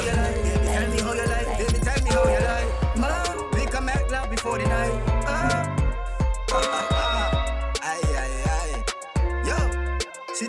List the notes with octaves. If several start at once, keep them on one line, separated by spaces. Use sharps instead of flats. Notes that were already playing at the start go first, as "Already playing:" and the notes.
G#3 A3
C5 A5
G#4 D5 A#5
G#4
A#2 A3 G4 C5
E4
G1 G2
C#4 C5 E5 C#6 D#6
F4